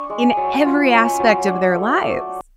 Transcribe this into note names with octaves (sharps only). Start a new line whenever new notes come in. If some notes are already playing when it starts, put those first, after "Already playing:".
Already playing: D4 B5 C#6
G#3
F#3
F4
C#4 B5
F#3
D4
A3
A3 D5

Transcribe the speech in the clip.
in every aspect of their lives.